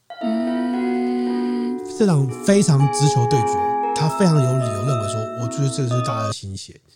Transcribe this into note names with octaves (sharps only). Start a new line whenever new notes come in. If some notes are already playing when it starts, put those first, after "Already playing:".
F5
C#4 E4 F4 A4 E5
F4 F5
F#4 F#5
D4 F4 A4
B3 D#4 G#4
G#4 G#5
G#4 G#5
A3 C4 F4 G#4 G#5
G#4 G#5
A#4 A#5
E5 E6
A#3 D#4 F#4 A4 E5 E6
D#5 D#6
E5 E6
C4 E4 A4
D#5 D#6
C#5 C#6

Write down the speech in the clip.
嗯，这场非常直球对决，他非常有理由认为说，我觉得这个是大家的心血，